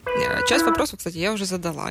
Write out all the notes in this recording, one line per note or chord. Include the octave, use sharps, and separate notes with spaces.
B4
E4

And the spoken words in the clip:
Э, Часть вопросов, кстати, я уже задала.